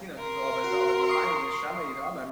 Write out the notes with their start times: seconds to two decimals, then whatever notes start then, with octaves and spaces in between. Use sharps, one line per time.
0.18 A#4 C6
0.64 F#4
1.08 C#6 D#6 C7